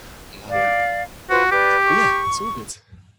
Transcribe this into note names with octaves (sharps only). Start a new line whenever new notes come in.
D5 F5
F4 F#4 B4 C5
G4 B4 D5
C#6